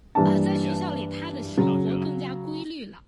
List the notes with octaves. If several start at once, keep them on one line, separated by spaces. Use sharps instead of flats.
G2 E3 G3 A#3 D4 A5
C#3 F#3